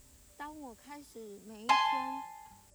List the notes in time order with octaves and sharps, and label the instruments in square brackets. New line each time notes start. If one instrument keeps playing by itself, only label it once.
[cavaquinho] G#5 A5 C6